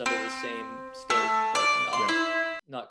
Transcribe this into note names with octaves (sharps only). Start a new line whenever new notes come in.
C4
A3
D5
C6
E4